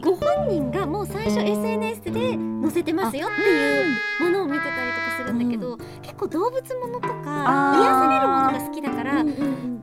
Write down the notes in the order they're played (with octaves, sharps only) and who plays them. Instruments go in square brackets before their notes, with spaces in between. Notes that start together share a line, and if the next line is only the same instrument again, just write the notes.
[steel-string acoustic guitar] D5
D2
G#3
A2
[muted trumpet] G#4
E4
[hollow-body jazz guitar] D#3 F4 G4 B5
B1 F#2 C#4 A#4 A#5
D4 C5 G5 A#5
B3 D4 G4 A4 C5
B1 D#3 B3 C#5